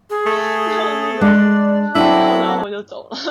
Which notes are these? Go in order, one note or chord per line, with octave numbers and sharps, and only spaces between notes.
G#4
A3
G#3 D4 D5
F#3 C4 D4 E4 A4